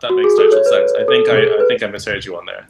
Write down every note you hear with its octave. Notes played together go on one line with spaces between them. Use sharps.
F#4
G#4
A4
C#5
B4
A4
G#4
B4